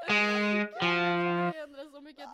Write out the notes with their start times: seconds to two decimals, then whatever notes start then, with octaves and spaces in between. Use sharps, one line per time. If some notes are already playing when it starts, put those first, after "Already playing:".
0.10 G#3
0.82 F3